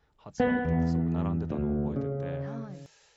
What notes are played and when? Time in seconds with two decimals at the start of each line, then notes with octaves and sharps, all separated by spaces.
0.40 B3
0.65 E2
1.50 D2
1.96 C#3